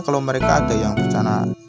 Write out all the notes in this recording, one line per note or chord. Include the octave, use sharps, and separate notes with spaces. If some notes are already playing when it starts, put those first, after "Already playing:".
A#1 A3 B4
C#2 B3
A#2 C#3 F#3 F#5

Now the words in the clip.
kalau mereka ada yang bercelana